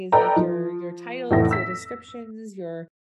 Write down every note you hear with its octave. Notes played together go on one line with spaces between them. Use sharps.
A4 B4 D5 D#5 G5 A#5
F3
F1 A2 E3 A4 A#6
E6 B6